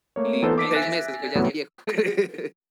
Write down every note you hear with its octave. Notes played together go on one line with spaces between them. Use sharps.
A3 A#3 C#5
E3 B3 D#4 F4 A4 C5
D6 B6 D7
E5 G#5 F#6 A6 A#6
E2 A2 C3 F#3 G3 B3